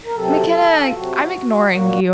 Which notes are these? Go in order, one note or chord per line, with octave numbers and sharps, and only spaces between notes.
A#4
C3 F#3 C4 A4
F4
C3 F#3 C4 F#4
A#2 F#3 A#3 F#4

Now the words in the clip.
McKenna. I'm ignoring you.